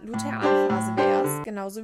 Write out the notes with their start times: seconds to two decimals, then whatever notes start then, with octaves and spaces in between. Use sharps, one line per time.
0.14 A2
0.42 G3 D4 G4 C5
0.70 A2
0.97 G3 D4 G4 C5
1.24 D3